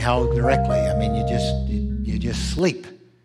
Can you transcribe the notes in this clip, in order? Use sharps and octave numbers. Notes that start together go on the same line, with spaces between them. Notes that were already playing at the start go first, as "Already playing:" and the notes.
Already playing: C2
C2
A#4
C3
F5
G3
C2 D#5
C2
C3
G3
C2
G#3
A#2
F3
C2